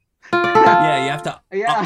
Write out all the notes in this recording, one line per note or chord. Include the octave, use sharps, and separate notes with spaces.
F4
D5
A4
F4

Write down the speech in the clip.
yeah. You have to Yeah.